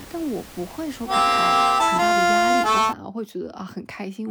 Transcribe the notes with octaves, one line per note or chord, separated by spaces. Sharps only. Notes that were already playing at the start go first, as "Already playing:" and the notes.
A#3 C4 G4
E4 A5
F4
A3 A4 A5